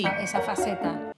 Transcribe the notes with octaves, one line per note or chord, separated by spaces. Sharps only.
G1 D5 G6 B6 C#7 D#7
A#4 C#5 F#5
F#4 F5
A3 D4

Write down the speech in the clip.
Esa, esa faceta.